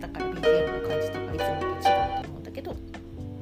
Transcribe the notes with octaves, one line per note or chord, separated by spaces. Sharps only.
F#4
A#4 D#5
F#4
A#4 D#5
F#4
B4 D5 G5
F#4
B4 D5 G5